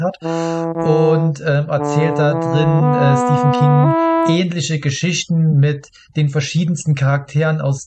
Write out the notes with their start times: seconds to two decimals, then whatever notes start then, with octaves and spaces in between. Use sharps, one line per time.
0.24 E3
0.75 E3
1.79 D3
2.30 E3
2.81 B3
3.85 E4